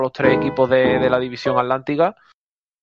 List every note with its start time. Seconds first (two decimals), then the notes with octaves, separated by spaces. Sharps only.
0.23 D#2 D#3 G#3 B4
0.84 D#2 D#3 G#3
1.45 C#5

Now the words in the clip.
los tres equipos de, la división atlántica,